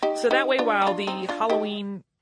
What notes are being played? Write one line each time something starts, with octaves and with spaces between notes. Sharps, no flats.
D#4 G4
D#4 G4
D4 F4
D#4
D4 F4
C4 D#4
D4 F4
D#4 G4